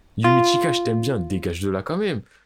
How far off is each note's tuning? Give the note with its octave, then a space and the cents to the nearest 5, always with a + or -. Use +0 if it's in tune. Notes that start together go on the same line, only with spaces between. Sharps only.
F4 -10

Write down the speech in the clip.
Yumichika, je t'aime bien, dégage de là quand même.